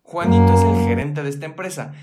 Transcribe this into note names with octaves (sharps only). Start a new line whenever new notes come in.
F#2 A#3